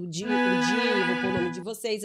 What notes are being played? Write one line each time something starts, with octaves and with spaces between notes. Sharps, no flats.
B3 B4 G#5